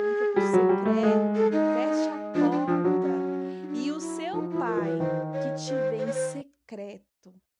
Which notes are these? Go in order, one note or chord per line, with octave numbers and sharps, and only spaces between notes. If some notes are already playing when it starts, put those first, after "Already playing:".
Already playing: G#4
G3
F#3
G3
A3
G#3 A4
A4
D#4
F3 D4
D4
F3 D4
F#3 D4
C#4
D#4
D4
E4
F3 D#4
F3 E4
A#4
E3
B4
D#3 C5
C#5
C5
C5
C#5
C5